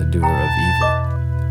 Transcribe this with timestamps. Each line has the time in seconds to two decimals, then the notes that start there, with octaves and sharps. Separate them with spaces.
0.23 G5 A5 A#5
0.81 D#5 D6